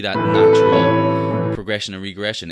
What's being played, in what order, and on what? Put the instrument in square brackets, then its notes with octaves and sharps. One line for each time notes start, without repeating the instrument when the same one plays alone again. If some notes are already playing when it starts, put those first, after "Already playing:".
[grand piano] A2 B4
E3
A4
B4
A2 E3 C#5
A2 E3